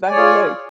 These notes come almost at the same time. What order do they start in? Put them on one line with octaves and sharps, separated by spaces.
G#5 D5 C#5 G#4 F4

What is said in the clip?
wel heel leuk.